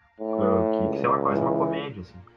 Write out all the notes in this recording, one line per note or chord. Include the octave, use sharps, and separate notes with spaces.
A2
C#2
E3